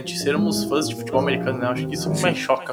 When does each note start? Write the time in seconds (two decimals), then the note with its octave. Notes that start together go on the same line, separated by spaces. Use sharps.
0.04 F3
0.20 A#1
0.36 G#3
0.51 C2
0.67 F4
0.82 A#2
0.97 A#3
1.13 A#1
1.29 F4
1.44 A#2
1.60 C4
1.75 D#2
1.90 F3
2.06 G#1
2.21 C4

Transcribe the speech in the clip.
De sermos fãs de futebol americano, né? Acho que isso que mais choca.